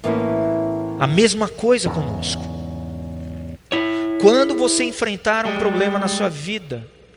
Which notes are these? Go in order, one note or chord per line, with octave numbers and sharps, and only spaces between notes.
A2 E3 A#3 B3 C#4 E4
E2 G#2 C#3
E4 C#5
G3 G#3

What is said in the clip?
A mesma coisa conosco. Quando você enfrentar um problema na sua vida,